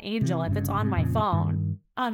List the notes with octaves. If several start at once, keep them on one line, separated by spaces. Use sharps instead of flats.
C3 E3
G1 G2 C#3
G#2 C3
F2 A#2 C#3 F3
G2 D#3